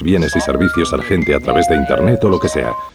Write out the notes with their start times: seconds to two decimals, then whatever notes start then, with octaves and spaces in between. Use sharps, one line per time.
0.25 G#6
0.39 D#5
0.61 F6
0.74 D6
1.01 B6
1.22 C7
1.48 F5
1.74 F#6
1.92 C#5
2.26 C6
2.44 D#5
2.64 C6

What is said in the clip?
bienes y servicios a la gente a través de Internet o lo que sea.